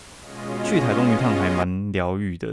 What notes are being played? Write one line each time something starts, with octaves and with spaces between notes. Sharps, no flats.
B2 G#3 C#4 F4 D#5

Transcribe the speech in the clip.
去台东一趟还蛮疗愈的。